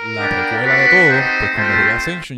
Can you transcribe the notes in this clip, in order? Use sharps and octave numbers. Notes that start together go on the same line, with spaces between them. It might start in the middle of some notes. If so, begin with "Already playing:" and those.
Already playing: A#4
B3 D4 G4
B3 D4 F#4 B4
C4 D#4 G4 C5
A3 C4 F4 C5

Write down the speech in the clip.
la precuela de todo. Pues cuando jugué Ascension,